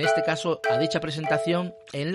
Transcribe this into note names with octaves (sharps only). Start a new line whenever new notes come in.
A4 E5 G5 F#6
A4 E5 G5 G6
A4 E5 G5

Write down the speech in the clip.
este caso a dicha presentación en